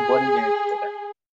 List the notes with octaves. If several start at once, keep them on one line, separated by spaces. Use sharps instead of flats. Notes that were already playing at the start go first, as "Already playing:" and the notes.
Already playing: G#4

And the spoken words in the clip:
Ambonnya gitu kan.